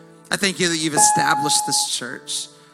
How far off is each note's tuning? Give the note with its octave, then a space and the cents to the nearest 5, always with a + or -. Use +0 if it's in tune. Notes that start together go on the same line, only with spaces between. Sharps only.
G#5 +25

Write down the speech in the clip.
I thank you that you've established this church.